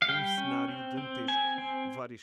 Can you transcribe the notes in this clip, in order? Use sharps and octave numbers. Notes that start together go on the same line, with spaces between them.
F5
G3 G5
C#4
C4
C4
C4 G#5
C4